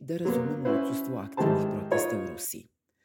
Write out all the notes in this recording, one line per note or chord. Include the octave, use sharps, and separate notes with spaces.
F#3 A#3 B3
C#4 E4 F#4 B4 C5
G#2 D#3 E4 G4 C5 A5
D#4 F4 C#5